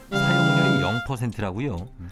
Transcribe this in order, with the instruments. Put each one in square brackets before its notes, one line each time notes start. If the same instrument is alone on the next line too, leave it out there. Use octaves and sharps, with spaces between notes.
[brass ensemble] C#3 E3 G3 [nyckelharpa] F5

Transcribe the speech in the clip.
사용률이 0%라고요.